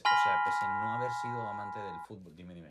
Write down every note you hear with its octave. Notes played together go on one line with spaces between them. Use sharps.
G#5 B5 C6 F6 A#6 B6